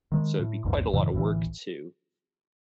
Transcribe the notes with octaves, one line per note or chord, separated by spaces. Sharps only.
D#3 G#3
A2
A#1 E2 G#2
F#2 A2 C#3 E3
A1 D2 A2 E3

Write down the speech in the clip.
So it'd be quite a lot of work to